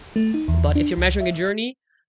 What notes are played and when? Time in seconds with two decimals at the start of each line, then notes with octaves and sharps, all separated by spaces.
0.16 A3
0.34 D#4
0.48 E2
0.75 D4
0.98 C#2
1.20 E5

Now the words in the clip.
But if you're measuring a journey,